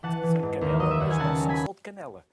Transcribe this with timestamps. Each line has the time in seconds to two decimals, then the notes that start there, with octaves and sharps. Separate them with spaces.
0.03 E3 F#5 A5
0.23 E3
0.43 G#2
0.61 D#2
0.80 F#3 D#5
0.91 E5
1.00 D#2 F#5
1.10 G#5
1.20 C#3 F#5 A5
1.40 F#3
1.49 G#5 B5